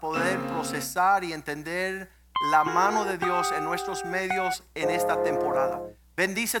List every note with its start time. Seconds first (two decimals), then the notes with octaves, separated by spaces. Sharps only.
0.14 C#3 A#3 C4 E6 E7
2.36 C6
2.66 F4 F#4 G#4 A#4
3.22 G4 F#5 D#6
4.30 F#5
4.82 G#2 F3